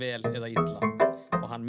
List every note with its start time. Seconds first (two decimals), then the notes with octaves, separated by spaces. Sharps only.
0.25 A#2
0.56 E2 E4 E5 C#6 D#6
0.82 A2 C6 C#6
1.00 C4 E4 G4 B4 C5 D5
1.32 F2 C5 A#5 D#6